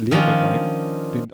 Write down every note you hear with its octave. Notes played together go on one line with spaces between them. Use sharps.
D#3 F3 C#4 D4 F4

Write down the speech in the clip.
Lehrer rein, den